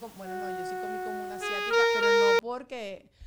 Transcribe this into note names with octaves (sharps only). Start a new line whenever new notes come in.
F#4
G#4
A#4
A#4